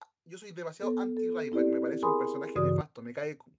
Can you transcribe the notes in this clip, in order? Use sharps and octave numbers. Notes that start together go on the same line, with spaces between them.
B3 A4
A4
C4 E4 G4 D5
G#4 A#4 G#5 B5 C6 D#6
G2 C#3 E3 F#4 D5 D#6